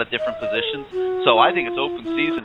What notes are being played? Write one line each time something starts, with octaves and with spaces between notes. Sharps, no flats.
D#5
E5
D#5
A#4
A4
G#4
F#4
F4
E4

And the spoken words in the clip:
of different positions. So I think it's open season